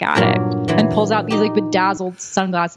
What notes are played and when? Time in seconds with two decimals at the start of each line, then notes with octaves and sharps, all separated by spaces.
0.15 G2 A#2 F#3 D4 A#4
0.68 A#2 E3 F#3
1.30 D#4 G4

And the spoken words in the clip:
addict and pulls out these like bedazzled sunglasses.